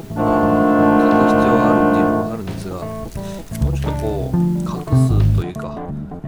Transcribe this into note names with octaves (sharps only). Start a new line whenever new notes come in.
D3 D#3 F3 G#3 A3 D4
C#2
F3
C3
G#1